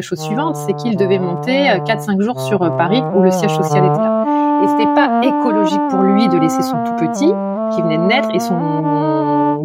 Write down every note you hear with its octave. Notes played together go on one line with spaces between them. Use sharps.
D#3
D3
C3
D3
F#3
D3
C3
C3
D#3
G3
F#3
D#3
D3
A3
D4
A#3
D#4
D4
D#4
D4
C4
A#3
G3
A3
A#3
D4
D4
D#4
D4